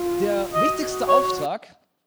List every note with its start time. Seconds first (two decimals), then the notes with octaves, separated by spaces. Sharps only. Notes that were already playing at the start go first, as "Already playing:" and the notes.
Already playing: F4
0.53 F#4 D#5
1.09 C#5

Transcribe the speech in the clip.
der wichtigste Auftrag,